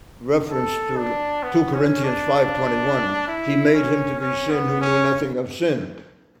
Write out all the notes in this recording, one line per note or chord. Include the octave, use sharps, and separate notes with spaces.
A4
D4
B3
C#4
D4
E4
C#4
C#4
B3
C#4